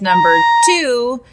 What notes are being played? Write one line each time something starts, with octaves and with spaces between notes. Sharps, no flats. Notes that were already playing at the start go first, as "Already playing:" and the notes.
A#5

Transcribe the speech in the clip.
number two,